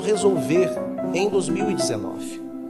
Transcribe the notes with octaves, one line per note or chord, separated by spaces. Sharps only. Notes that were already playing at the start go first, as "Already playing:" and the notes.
Already playing: F#3
F5
C2
E5
B2
D#5
C2 C#5
E5
F#3
G5
C2
F3 F#5
E5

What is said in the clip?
resolver em 2019,